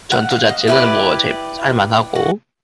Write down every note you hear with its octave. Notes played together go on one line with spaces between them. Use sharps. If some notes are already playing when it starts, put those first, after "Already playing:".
F#5
F5
D#5
E4 G4 B4 D5 E5
F#4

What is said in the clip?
전투 자체는 뭐 재- 할만하고